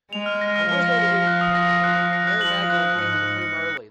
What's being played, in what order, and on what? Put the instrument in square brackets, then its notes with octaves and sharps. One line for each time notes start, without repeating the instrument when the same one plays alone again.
[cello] G#3 [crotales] F7
[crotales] F6
A#6
F6
[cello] F3 [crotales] F6
[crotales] A#6
F6
F6
F#6
D#6
A#6
A#6
F#6
F#6
A#6
F#6
[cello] F3 [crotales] F#7
[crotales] F#6
F#6
F#6
[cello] G#2 [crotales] C#7
[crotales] F#6
C#7
C#7
F#6